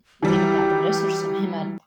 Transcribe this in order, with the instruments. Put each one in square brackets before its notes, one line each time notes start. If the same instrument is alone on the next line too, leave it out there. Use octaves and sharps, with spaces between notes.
[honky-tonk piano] E3 F#3 G3 [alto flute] G4